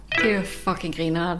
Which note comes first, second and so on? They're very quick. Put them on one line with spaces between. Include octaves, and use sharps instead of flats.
D#5 E5 E4 B4 G4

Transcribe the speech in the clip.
Det er jo fucking grineren.